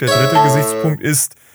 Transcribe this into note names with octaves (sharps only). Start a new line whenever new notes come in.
G#2 C#5 E5
A2 A5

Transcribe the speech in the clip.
Der dritte Gesichtspunkt ist,